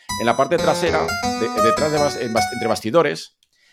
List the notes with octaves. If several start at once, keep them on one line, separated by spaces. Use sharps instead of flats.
B5
F3
E2
F5
B3
D#5
E4
F#4
F#5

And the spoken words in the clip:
en la parte trasera, detrás de, entre bastidores,